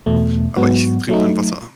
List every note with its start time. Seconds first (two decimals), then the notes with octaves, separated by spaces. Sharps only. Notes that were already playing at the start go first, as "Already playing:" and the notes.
0.06 E2 B2 A3
0.57 G#2 F#3 B3 F#4
1.09 F#3 A3 D#4